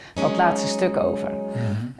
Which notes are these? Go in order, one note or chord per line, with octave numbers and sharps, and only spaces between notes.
F#3 G#3 C#4 D#4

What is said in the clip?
dat laatste stuk over? Mm -hmm.